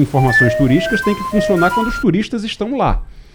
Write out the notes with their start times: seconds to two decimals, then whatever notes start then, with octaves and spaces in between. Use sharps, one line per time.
0.15 G5
0.28 A6
0.42 D#5
0.67 E5
0.85 G6
1.03 C6
1.32 D#5
1.57 F6
1.71 B5
1.82 F6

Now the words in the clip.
informações turísticas tem que funcionar quando os turistas estão lá.